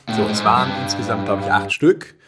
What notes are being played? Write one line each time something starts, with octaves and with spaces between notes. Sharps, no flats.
A2
G#2
A2
G#2
F#2
G2